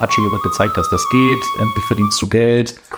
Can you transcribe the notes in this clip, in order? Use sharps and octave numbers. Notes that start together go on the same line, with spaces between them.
C#6
C6
C#6
D#6
D#6
E6
D#6
D6
C#6
D6